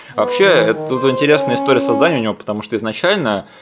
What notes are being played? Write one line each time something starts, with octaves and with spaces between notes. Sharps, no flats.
B3
E3
D#3
C5
C#4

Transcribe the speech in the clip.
вообще тут интересная история создания у него, потому что изначально